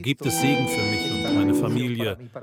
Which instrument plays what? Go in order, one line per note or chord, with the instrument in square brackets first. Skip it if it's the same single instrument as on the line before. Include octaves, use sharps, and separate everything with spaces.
[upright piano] E3 [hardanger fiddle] G5
[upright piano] B3
B3
[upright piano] E3 [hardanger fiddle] F#5
[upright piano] E3
E3
A2
D4
F#4
D3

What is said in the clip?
gibt es Segen für mich und meine Familie